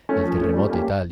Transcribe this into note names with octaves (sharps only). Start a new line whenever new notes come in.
A3 C#4
F3
A3 C#4
G3
A#3 C#4 G4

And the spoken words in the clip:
terremoto y tal.